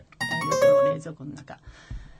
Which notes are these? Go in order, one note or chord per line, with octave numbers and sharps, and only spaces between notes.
A#5
A#5
C#6
C5
C#5